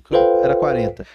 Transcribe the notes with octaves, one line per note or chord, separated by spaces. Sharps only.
F4 A4 B4 C5 F5 G5